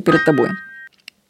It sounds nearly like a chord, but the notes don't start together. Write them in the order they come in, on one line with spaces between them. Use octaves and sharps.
D#6 G6 A#6